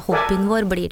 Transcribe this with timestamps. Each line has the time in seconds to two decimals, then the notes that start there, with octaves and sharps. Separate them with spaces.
0.12 A4 A#4 D5 E5 F#5 G#5